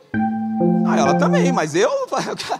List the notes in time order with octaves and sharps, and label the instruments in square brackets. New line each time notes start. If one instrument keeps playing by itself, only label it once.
[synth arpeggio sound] A2 G5
F3
F3 G5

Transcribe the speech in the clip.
Ah, ela também, mas eu.